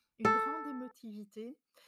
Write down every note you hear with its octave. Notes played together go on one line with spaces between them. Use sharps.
A4